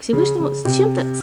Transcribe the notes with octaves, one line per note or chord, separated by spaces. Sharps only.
C#3
C#3
C3